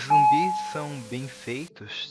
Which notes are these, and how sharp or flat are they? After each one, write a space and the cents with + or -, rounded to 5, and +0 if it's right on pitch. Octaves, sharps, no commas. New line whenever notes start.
G#5 +35
C5 -35